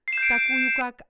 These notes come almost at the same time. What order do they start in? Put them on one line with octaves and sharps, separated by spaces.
C7 E7 G6 D7